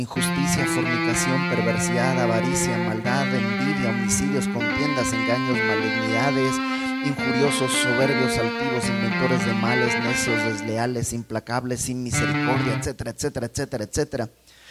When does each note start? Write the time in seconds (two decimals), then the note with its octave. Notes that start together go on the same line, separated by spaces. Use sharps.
0.16 F3
0.58 E3
0.85 E3
1.13 F3
3.06 G3
4.60 D4
4.70 C4
5.13 C4
5.54 A3
5.80 C4
6.09 C4
7.19 A#3
7.47 C4
7.74 D4
8.01 A#3
8.83 G3
9.11 F3
9.39 G3
9.66 A3
9.87 A#3
10.01 A#3
10.07 C4
10.28 D4
12.14 D3
12.34 D3
12.56 C3